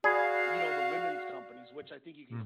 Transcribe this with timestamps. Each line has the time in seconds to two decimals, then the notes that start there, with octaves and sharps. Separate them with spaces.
0.04 F#4 G#4 D5 F5 B5 G#6